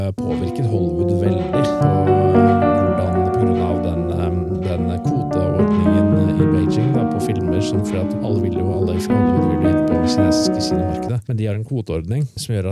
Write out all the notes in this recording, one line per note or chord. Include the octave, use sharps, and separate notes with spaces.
B3
F4
F3
F3
F#3
D4
D3
F#4
A#3
D4
F#3
F#4
A#3
D4
F3
F#4
F#3
A#3
D3
D4
G#3
D#4
D#3
D#3
F#3
A#3
B2
D#4
G#3
D4
A#2
F#4
G#3
B3
D#3
D#4
B3
D#4
F#3
F#3